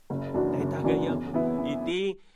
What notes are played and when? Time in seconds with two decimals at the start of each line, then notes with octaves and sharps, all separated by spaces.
0.10 F#1
0.34 F#2 E3 D4 F#4
0.60 F#1
0.84 F#2 E3 D4 F#4
1.09 E2
1.33 E3 B3 E4
1.58 E2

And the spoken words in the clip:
Dahil tagayam, iti